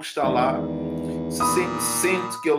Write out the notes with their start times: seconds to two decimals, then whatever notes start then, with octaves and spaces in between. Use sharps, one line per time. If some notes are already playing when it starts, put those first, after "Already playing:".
0.23 E2 D#3 G#3 D5
1.40 A#2 B5 D#6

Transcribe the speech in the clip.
que está lá se sente, sente que ao